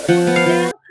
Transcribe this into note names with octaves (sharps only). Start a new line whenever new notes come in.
F3 F#5
B3
F5
F3